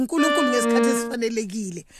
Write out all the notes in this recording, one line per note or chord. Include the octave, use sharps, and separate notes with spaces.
D4 D5
A#3